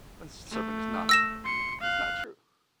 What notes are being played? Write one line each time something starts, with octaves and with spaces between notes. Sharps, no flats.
A3
E6 A#6 E7
C6 C#7
F5 F#6